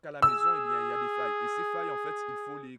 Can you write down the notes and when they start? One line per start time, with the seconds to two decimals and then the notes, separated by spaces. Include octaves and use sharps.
0.22 G#4 E6